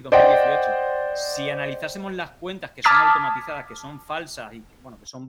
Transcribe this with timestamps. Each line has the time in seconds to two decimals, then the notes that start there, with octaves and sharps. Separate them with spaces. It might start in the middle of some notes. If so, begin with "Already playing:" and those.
0.12 C5 D5 D#5 F#5 G5
2.84 A5 D6 D#6 F6 G#6 B6